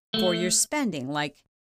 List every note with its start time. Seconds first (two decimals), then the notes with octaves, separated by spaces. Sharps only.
0.14 A3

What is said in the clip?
for your spending like